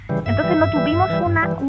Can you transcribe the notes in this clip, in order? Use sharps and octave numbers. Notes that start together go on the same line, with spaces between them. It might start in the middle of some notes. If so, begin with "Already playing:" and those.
C#3 E3 G3
G2 E5
E3 G3
G2
E3 G3
G2
E3 G3
G2
E3 G3